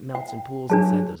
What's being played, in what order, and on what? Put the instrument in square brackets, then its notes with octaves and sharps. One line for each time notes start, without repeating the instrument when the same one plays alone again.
[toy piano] G5
[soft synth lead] F#3 [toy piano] D4 G#4 A5